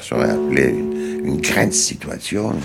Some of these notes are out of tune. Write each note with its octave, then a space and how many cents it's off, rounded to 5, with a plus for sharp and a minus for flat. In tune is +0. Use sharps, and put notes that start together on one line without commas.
A3 +0 F#4 +0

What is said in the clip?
serait appelé une, une grande situation,